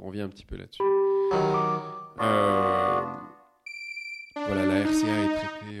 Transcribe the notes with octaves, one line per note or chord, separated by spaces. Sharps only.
G4 B5
D#3 F#3
D6
B3 D4 F4 F#4
D7
D4
D#4